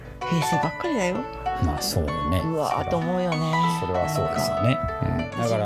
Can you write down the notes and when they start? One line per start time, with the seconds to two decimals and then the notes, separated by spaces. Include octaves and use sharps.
0.21 F#4 B4
0.42 A5
0.52 D4
0.63 B5
0.84 D4
1.15 A4
1.46 F#4
1.77 D4
2.08 D4 C#6
2.39 A4
2.71 F#4 D6
3.01 B3
3.32 B3 C#6
3.53 B5
3.63 A4
3.94 F#4 E5
4.16 E5
4.25 B3
4.36 E5
4.57 B3
4.88 A4
5.19 D4 D5
5.32 C#5
5.45 D5